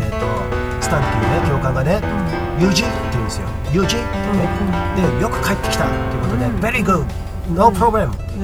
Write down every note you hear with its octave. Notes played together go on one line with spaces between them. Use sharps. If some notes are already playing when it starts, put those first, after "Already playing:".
A3
B2 B3
B2 B3
A2 A3
G2 G3
F2 F3
E2 E3
E2 E3
F2 F3
C3 C4
A2 A3
A2 A3
G2 G3
G2 G3
F2 F3
G2 G3
B2 B3
C3 C4
A2 A3
C3 C4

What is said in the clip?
えっとスタンっていうね教官がねうん。UG って言うんですよ。UG ってうんね、うんうん。でよく帰ってきたっていうことで、うん。Very good no problem、